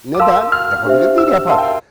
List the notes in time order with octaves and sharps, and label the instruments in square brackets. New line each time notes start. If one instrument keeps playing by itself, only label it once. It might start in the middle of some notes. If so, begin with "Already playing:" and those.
[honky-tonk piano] D6
[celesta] A#4 F5 A5 C6 [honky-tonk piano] E6
[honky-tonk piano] F6
[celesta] D4 G4 C5 E5
[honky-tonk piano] E6
[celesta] A#4 E5 A5 C6 [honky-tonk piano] F5
[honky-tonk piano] G5